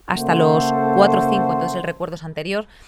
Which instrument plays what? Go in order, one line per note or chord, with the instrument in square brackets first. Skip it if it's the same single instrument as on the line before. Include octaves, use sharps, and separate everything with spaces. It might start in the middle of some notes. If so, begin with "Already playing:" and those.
[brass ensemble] C#3 A3 A#3 F#4 A4 C5